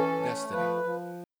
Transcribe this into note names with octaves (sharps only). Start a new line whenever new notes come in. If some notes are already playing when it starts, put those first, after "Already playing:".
Already playing: E3 C#4 A4
A3
F3 B4
F3